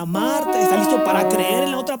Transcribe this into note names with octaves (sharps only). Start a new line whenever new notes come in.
D#4
F#4
D#4
F#3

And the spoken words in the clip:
amar? ¿Estás listo para creer en la otra